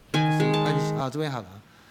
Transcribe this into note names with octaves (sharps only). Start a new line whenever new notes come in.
D#3 G#5
G#3
A5
D#3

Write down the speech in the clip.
，F 十一按啊这边好了啊，